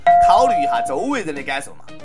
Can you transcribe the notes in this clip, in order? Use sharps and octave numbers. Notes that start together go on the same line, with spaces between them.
F5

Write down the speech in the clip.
考虑一下周围人的感受嘛。